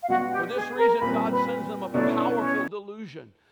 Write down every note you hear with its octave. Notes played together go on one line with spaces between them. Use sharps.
F5
B2 G#3 B3 D4 F#4 F#5
G4 G5
G#4 G#5
A#4 A#5
A#2 G3 C4 B4 B5
B4 B5
B2 F#3 A3 C#4 D4 E4 D5
C#4 C#5